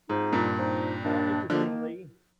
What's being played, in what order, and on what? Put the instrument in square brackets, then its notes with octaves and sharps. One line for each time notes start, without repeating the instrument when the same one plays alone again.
[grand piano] G#2 [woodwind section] F3 C4 D#4
[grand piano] G2 A#2
[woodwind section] F3 C4 D#4
D#2 D#3 A#3 D4
[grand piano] D3 F3 [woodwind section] D#3 A#3